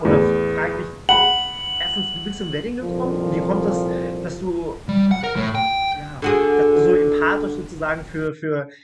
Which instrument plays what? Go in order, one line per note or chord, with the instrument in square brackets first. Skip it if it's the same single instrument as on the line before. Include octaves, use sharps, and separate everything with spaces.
[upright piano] E2 A2
[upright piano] F#5 B5 [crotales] F#7
[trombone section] C2 F2 A#2 F3
[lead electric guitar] G3
F#5
A#4
A2
G5
[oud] D3 F#4 G#4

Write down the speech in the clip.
Und da frage ich mich, erstens, wie bist du im Wedding gekommen? Und wie kommt es, dass du, ja, dass du so empathisch sozusagen für, für,